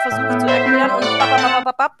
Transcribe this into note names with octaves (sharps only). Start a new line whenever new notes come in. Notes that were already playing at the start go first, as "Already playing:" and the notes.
Already playing: E5 G5
A2
B3
A2 C5 E5
C4
G3
A2 D5 F#5
A2 E5 G5
C4 F#5 A5